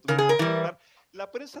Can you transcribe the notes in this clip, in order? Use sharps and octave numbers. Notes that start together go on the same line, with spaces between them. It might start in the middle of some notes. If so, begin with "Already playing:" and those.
C#3 A#4
G#4
A#4
E3 G3